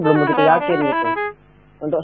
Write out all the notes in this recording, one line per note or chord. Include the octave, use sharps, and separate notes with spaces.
A4
F#4
E4
B3
C#4
B3
D4
F#4
D4
E4
E4
G#4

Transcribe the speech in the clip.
belum begitu yakin gitu. Untuk